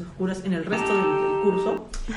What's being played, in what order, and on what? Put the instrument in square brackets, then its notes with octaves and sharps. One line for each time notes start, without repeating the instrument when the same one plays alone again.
[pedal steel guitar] D#4 G4 A4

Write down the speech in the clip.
oscuras en el resto del, del curso.